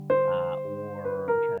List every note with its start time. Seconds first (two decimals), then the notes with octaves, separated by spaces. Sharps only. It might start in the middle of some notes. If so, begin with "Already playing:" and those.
Already playing: D3 G3
0.10 C5
1.05 B4
1.28 A#4